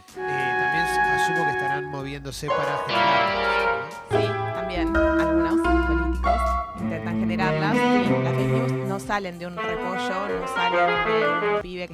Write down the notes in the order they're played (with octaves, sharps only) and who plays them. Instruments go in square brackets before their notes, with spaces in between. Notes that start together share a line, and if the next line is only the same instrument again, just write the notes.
[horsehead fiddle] F#4 G#5
[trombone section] F#2 D#3 [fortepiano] B4 C#5 C6
[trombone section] F#3 E4 [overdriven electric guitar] G3 [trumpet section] A#3 F4
[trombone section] C#3 F3 [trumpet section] A#4
[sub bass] A2 [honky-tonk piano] E4 G4 G#4
[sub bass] A1 [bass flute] E4
[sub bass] C#2 [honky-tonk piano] D#5 F6 G6
[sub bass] B1 [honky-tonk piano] F4
[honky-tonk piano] E5 F5 C#6
[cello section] A2
D#3
B3
C3
[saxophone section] A3
B3
B3
C#4
F#2
C4
A#4
F3
G#4
A3
D4
G#3